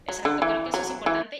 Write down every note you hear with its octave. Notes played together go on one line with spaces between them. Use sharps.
F#3
D3
E3
F#3
E3